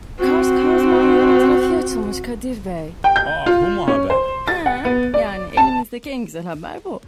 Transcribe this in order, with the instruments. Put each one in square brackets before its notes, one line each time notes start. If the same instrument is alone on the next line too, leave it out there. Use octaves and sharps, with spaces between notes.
[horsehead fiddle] C4 F#4
[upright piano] G5
G6
F4
C#4
C5
A6
F#5
B3
D5
A5